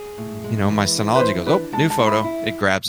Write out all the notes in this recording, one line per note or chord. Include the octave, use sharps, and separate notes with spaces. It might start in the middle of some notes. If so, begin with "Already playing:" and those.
Already playing: G#4
A2
G#3
E3
D4
B4
E3 C5
D4 B4
G#3 A5
A5
E4
B5
E4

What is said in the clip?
you know, my Synology goes, "Oh, new photo." It grabs